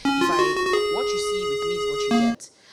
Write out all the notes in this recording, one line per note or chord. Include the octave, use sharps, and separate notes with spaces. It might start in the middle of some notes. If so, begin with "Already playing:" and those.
C#4
F4
F4
F#4
F#4
F#4
G#4
A#3